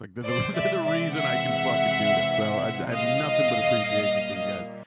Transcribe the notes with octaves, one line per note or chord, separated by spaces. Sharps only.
C3 E3 G#3 C5 D5
D5 E5
D5 E5
E5 F#5
D#5 F5
A#2 G3 A#3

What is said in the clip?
Like they're the, they're the reason I can fucking do this. So I, I have nothing but appreciation for you guys.